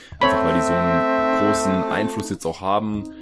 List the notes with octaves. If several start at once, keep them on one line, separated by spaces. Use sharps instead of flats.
A3 C4 C#5 E5 B5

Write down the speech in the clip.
einfach weil die so einen großen Einfluss jetzt auch haben